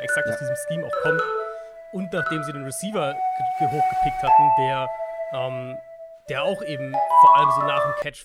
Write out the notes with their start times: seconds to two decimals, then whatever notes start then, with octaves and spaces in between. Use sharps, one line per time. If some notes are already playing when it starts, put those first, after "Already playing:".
Already playing: D5
0.09 F#6
0.93 C#5 E6
0.97 B4
1.05 F#6
1.15 A4 E6
1.37 E5
2.17 F#6
2.26 E6
2.93 A5
2.96 F#5
4.27 E5 A5
6.26 D5
6.36 C#5
6.45 D5
6.93 E5 G#5
7.10 B5
7.27 C#6
7.39 C#6
7.44 D6
7.60 D5 E6
7.77 D6